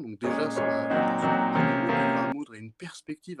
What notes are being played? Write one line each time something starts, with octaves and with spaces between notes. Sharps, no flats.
A#2 G#3 C#4 G#4 C#5
A#2 G#3 C#4 G#4 C#5
A#2 F#3 C4 D#4 F#4
A#2 F#3 C4 D#4 F#4
C3 F3 A#3 C#4
C3 F3 A#3 C#4